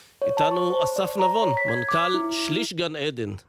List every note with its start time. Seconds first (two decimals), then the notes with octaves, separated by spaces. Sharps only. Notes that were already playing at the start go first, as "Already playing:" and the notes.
0.22 C#5
0.37 A5
0.51 C#6
0.70 C5
0.96 D5
1.19 A#5
1.42 C#5
1.57 B6
1.68 G#6
1.89 D6
2.14 E4
2.52 E4